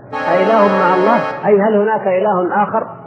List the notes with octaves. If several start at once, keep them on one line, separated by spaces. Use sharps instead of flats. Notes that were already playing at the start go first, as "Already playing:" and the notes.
C4 D4 A4 C#5 D#5 G#5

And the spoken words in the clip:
أإله مع الله أي هل هناك إله آخر؟